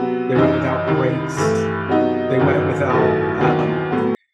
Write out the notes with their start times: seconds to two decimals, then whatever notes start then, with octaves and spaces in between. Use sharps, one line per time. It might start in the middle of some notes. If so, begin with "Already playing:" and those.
Already playing: C3 F#3 B3
0.35 F#2 E3 G3 D#4
0.86 C2 C3 D#3 G3
1.37 G2 E3 A3
1.88 C3 F#3 B3 D#4
2.39 G1 F#2 D#3 F#3
2.90 A1 G2 D#3 F#3 A3
3.41 E2 D#3 F#3 C4 F#4
3.91 A2 F#3 B3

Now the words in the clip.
they went without breaks, they went without um,